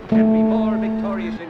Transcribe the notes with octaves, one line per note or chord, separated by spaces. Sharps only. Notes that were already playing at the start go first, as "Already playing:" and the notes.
A3